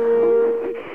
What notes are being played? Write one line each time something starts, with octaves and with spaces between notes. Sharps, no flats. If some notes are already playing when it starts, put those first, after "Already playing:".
Already playing: A#3 A#4
C#2 C#3 F3 G#3